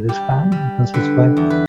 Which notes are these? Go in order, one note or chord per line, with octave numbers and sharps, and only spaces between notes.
G3 G4
G3
D3 B4
E2
B4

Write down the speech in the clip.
de España. Entonces fue,